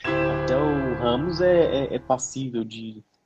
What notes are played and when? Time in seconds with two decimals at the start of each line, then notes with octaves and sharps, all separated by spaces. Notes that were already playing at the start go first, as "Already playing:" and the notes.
0.04 D1 E4 G4 C5 G#6 E7